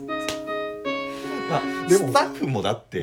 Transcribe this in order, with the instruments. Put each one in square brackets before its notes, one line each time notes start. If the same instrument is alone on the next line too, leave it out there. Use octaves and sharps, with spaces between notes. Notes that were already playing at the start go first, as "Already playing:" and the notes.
Already playing: [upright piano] C#3
[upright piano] D#4 [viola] D#5
[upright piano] G#3 [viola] D#5
[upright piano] C#3 [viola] C#5
[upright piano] C#3 [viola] F#4
[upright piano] C#4
C#3
C#3